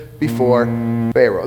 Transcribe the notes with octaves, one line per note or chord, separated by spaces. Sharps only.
A#2